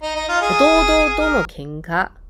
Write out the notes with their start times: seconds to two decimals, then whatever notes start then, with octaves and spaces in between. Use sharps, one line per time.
0.02 D#4
0.15 D#4
0.29 F4
0.42 G#4
1.19 A#4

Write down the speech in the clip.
弟弟との喧嘩，